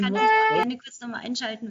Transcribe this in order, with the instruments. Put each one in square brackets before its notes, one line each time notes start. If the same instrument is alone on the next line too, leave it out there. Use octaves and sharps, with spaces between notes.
[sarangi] A4